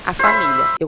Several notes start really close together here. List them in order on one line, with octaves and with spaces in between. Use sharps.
C5 E5 B5